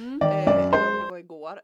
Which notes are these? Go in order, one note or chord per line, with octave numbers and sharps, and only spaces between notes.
D#3 D5
F#2 D5
G#3 C5